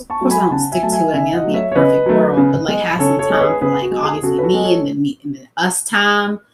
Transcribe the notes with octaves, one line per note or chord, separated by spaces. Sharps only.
A5 C#6
F#3 A3
G#5 B5
C#3 F#5 A5
E5 G#5
F#3 A3 A5
E5 G#5
C#3 E5 G#5
D#5 F#5
F#3 A3
C#5 E5
C#5
C#3 B4 D#5
F#3 A3
C#3
G#3
C#3 A4 C#5
A4 C#5
G#3 C#5
G#4 B4
C#3 G#4 B4
F#4
G#3
G#4
G#4
C#3 F#4 A4
B4
F#4 A4
G#3
A4 C#5